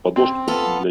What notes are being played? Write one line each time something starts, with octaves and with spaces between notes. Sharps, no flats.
C4
B3 F4 A4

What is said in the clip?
подложки для